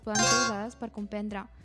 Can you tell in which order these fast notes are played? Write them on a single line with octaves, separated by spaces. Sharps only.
G5 F4 C5 C#5 F5